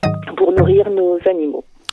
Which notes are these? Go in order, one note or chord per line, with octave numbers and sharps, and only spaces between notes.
G#2 D#3 F#3 D#5 D#6
F#2 C#3 F3